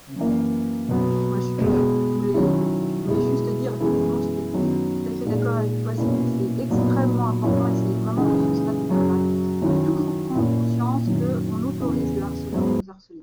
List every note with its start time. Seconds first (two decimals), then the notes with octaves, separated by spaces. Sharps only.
0.16 F#2 E3 A#3
0.89 B2 F#3 B3
1.61 B2 G#3 B3
2.34 D#3 F#3 C#4 E4
3.08 B2 G#3 B3 E4
3.80 F#2 E3 G#3 B3 E4
4.53 F#2 D#3 F#3 B3 D#4
5.26 A#2 G#3 D#4
5.98 B2 A#3 C#4 E4
6.70 A#2 F#3 B3 D#4
7.44 A#2 F#3 A#3 C#4 E4
8.16 F#2 C#3 E3 G#3 D#4
8.89 F#2 C#3 F#3
9.61 D#3 F#3 C#4 E4
10.35 A#2 A#3 C#4 E4
11.07 F#2 D#3 F#3
11.80 E2 C#3 E3
12.52 G#2 F#3 B3